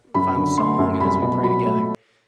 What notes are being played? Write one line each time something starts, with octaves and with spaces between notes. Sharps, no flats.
F#2 B5
D3
A3 C6
F#2
C2 B5
B2
F#3 B5
A3